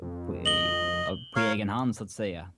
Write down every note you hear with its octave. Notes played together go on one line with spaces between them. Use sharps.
F2
D#5 F#7 G7
A#4 C#5 F5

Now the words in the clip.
på, eh, på egen hand så att säga.